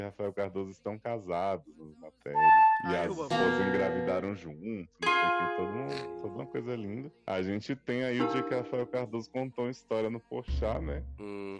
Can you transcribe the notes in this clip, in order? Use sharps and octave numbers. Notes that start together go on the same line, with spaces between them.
A5
B2 A#3 F5 A#5
F4 G#4
D4 E4 G4 A#4 F5 A5
C#2 B2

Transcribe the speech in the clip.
e Rafael Cardoso estão casados nas matérias. E Ah, as esposas engravidaram juntos, não sei o que, todo um, toda uma coisa linda. A gente tem aí o dia que Rafael Cardoso contou uma história no Pochá, né? Uhum.